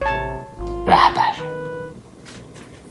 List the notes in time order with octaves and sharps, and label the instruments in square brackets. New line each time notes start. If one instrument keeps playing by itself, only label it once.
[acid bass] A1 [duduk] C3 [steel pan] C#5 A5
[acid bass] G#1 [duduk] F4
[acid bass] D#3 [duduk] B4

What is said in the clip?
رهبر.